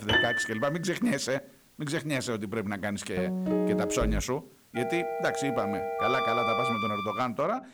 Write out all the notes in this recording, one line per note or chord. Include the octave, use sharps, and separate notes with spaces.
A6 F#7
F#3
D#4 G#4
G#1
A#4 E5 G5
D6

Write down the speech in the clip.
F-16 κλπ. Μην ξεχνιέσαι, μην ξεχνιέσαι ότι πρέπει να κάνεις και, και τα ψώνια σου, γιατί εντάξει είπαμε, καλά καλά τα πας με τον Ερντογάν τώρα,